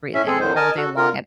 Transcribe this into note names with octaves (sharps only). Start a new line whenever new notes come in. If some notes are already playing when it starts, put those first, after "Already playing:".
A2 C#4 E5
G#3 C4 G#4 A4
F2 A2 D3 D#3 C5
A#4 D#5 G#5 A5
F#4 A4
D3 F4 A#4